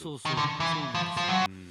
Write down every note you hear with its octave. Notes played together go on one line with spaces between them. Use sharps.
D#3
D3
E3
F3
F3
F#3